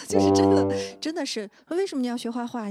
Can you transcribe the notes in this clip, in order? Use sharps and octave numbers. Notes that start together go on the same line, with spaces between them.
G2